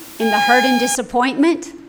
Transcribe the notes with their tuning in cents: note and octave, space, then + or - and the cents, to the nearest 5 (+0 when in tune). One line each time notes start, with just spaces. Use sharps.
G#5 -35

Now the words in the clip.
in the hurt and disappointment,